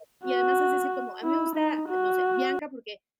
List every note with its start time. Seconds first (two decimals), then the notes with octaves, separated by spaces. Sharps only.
0.25 F#4
1.24 E4
1.56 D#4
1.89 F#4